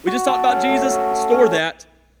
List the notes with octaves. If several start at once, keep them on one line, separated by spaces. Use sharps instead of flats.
F#4
A4
C#4
A3
F#4
A4
C#4